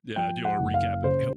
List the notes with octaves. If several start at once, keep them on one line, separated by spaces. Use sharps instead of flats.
F3 G5
F#5
F#1
F5
C#3 C5